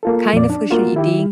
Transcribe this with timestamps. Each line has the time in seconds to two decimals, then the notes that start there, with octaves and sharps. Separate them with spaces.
0.03 A#3 F4 A4
0.33 F2 A#2 D5
0.50 D4
0.70 A#3 F4 F#4
0.94 D#3 E4 G4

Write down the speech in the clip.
keine frischen Ideen